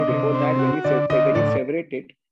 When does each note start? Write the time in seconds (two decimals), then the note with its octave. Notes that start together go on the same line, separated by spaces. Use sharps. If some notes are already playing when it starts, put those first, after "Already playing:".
Already playing: D4 D#5
0.09 C3
0.35 C4
0.59 F#4
0.84 D3 D5
1.10 D3 D#5
1.35 A2 D5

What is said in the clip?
so before that when you fa- when you favorite it